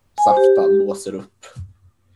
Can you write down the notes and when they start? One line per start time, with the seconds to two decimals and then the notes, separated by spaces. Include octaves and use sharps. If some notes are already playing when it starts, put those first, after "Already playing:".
0.18 G#5
0.27 C5
0.37 G4